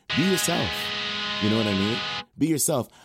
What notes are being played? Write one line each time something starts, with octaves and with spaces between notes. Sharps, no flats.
G#3 B3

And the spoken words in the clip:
Be yourself. You know what I mean? Be yourself.